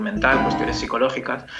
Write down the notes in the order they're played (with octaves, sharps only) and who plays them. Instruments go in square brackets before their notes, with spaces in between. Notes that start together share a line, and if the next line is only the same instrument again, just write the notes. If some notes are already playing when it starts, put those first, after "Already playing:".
[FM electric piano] A1 E3 E4
[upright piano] C#2 G5 B5 [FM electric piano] C4 D#4 D5
[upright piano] D#4 [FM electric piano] A#5
[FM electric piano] A#1